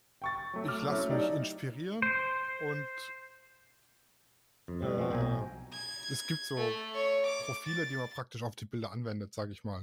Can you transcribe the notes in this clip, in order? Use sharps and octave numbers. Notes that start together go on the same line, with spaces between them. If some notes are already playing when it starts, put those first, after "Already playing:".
G5 C#6 A6
F#3 A3
D6 F6
F#3 A3 C#4 E4
D#4 G4 D5
C5
F2
A2 G3
F3 G#3 C4 F#4
B1 G5 G#5 A#5
G#6
A3
C#5
D6
A6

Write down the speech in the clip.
ich lasse mich inspirieren und äh, es gibt so Profile, die man praktisch auf die Bilder anwendet, sage ich mal.